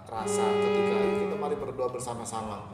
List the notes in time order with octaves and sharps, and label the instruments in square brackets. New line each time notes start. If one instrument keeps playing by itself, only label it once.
[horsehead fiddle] G3 G#4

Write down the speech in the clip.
rasa ketika, yuk kita mari berdoa bersama-sama.